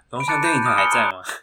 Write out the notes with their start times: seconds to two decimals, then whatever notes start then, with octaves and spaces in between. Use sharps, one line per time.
0.16 B5 D7
0.28 A5 A#5 D6 F#6 A6 C#7
0.43 B5 G6 D#7
0.65 D6 D#6 F6 F#6 D7
0.78 G#5 B5 C#7 G7
0.92 A5 A#5 C6 F#6 D7 F7